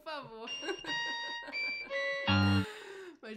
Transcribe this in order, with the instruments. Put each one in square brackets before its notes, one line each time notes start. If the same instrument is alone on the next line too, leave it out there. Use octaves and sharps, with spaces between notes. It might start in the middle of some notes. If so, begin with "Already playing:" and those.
[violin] F7
A#5
D7
C#5 B6
[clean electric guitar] G2 G#5 A#5 [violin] F6